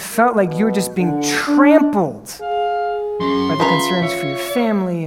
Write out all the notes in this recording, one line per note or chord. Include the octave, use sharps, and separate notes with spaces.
A#3
B2
D3
D4
G#4 F5
F#3 C#4 C6
C#3 F4 B4 E5 A#5
C#5 E5